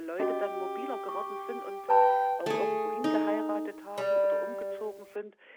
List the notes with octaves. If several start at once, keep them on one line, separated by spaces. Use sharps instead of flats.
C#4 F#4 G4 D#5
C#6
B4 G5 A5 B5
A3 G#4
D#4
G3